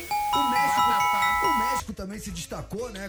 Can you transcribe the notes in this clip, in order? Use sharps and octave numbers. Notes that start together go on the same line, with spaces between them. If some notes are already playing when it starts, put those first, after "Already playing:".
Already playing: C#7
G#5
B5 E6
G#5 B6
B5 E6
B5 C#7
E6 B6
B5